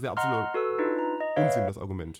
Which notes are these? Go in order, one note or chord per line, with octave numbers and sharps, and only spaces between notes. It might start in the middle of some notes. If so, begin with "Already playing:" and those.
D#5 F#5 A#5 C6 F6
F#4 A4 B4 E6
D4 D#4 F4 B4
A#5
D#5
B4 C#5 E5 F5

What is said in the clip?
ist ja absoluter Unsinn, das Argument.